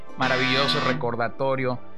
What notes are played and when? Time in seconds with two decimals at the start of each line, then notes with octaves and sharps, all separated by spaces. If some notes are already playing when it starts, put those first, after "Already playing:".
0.23 E3 B3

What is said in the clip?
maravilloso recordatorio